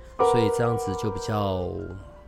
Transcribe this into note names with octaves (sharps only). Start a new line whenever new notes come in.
A#4 B4 F#5 D6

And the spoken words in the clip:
所以这样子就比较。